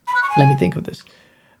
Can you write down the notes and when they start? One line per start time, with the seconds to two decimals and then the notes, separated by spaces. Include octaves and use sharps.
0.08 B5
0.15 F#6
0.22 C#6
0.30 G#5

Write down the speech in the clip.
let me think of this.